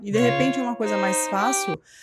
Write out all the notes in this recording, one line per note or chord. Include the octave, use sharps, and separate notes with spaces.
F4 C#5
D#4 C5
G4